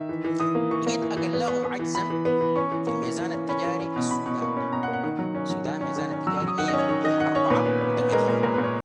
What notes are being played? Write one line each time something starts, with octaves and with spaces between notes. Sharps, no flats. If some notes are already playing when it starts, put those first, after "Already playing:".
Already playing: D#3 E5
E3
E3
E3 D#6
A#3
E3 C#6
A#3
E3
E3
B3
B3
B3
E3
E3 B5
E3
B3
E3
C#4 C#6
E3
A#3 C#6
E3
E3
C#4
C#4 B5
E3
C#4
B2
B2 B5
B2 C#6
A#3 C#6
C#4
B2 A#5
F#5
A#3
F#5
D#3 F#5
F#3
C#4
F#3
D#3
C#4
D#3
C#4
F#3 E6
E6
F#3
D#6
D#3 F#5
D#5
C#4
C#5
D#3 C#5
D#3 D#5
D#3 F#5
C#4 C#5
A#2 B4
B3
B3
B3
G#3 A#4
A#2
A#2 A#4
B4
A#2
C#5